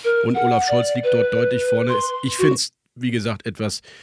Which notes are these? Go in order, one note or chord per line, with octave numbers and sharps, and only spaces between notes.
A#4
F#5
D5
B4
C6
F#4